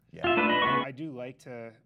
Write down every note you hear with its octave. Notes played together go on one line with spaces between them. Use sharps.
F4 E5
A3 D4 B4
D#5 B5
C#3 B3 B4 C#6